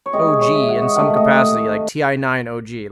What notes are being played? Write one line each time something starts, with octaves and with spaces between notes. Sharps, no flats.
C#5
C3 D#3 G#3 D#5
C#5
C#5
E5
F#5
D#5
C3 D#3 A3 F#5
D#5